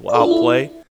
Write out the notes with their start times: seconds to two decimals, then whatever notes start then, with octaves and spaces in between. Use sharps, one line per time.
0.09 D5
0.15 A4
0.20 D4
0.25 F4
0.31 E4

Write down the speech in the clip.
will outplay,